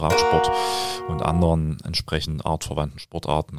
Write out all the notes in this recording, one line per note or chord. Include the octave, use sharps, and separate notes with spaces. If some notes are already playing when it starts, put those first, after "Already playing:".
A#3 F#4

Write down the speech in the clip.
Radsport und anderen entsprechend artverwandten Sportarten.